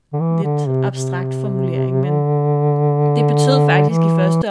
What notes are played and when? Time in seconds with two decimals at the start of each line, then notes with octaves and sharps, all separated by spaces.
0.13 D3
0.20 E3
0.43 D3
0.67 C3
0.90 C3
2.05 D3
3.89 E3